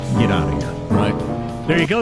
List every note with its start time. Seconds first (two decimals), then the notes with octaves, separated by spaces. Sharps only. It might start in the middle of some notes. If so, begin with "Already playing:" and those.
Already playing: F1
0.14 E2 D3 G3
0.52 E1
0.90 E2 D3 A3
1.28 A#2
1.67 G3 A#3 E4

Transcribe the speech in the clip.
Get out of here. Right. There you go.